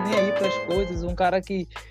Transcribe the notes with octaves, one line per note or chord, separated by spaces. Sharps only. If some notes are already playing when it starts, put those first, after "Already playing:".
Already playing: A2 G#3 B3
C5
D5
C5
C5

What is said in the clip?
nem aí para as coisas, um cara que,